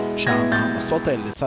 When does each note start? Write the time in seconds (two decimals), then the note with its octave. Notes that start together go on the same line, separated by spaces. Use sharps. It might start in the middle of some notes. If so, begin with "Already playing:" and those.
Already playing: B2 G#3 B3 E4
0.26 B2 G#3 B3 E4 G#6 A#6
0.52 G6 A6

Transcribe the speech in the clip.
שהמעמסות האלה